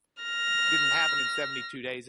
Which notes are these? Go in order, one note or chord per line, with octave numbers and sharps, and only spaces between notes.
F6 A#6